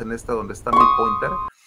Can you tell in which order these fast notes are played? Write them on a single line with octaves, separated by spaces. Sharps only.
C#6 C6 D#6